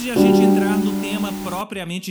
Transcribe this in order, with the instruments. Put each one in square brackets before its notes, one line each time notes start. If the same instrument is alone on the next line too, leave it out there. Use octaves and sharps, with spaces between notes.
[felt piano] G3 D4 F#4 G4